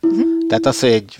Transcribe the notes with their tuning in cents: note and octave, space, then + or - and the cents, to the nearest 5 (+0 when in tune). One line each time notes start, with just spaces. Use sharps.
E4 +0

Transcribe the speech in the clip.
Uh-huh. Tehát az, hogy egy